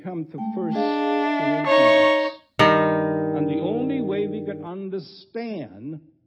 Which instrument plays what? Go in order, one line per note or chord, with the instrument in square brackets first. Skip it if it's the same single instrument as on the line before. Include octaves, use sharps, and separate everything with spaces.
[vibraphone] G#3 A3 G5
[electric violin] D4 [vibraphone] G#4 D#5 F5
[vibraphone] D#5 E5
[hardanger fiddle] D#4 C#5 [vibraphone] E5 [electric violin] C#6
[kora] G2 D#3 D#4